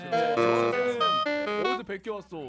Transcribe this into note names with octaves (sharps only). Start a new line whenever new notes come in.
A#3
A#2
B3
D#5
D4
G#3
F#4